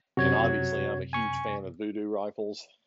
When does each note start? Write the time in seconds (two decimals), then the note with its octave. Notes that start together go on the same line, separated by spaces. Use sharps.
0.17 F#2 C3 F#4 C#5 G#6
1.13 G#5 C#6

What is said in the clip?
and obviously I'm a huge fan of Vudoo rifles.